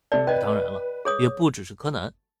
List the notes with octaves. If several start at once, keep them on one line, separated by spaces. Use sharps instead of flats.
C3 A4 D5
B4 D5 D#5 G5
G#4 C#5 D#6